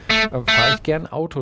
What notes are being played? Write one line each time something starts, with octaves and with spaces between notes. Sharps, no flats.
A3
A3